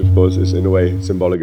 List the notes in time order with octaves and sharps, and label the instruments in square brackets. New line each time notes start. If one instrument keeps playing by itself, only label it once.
[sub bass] F#2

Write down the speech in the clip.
of course is in a way symbolic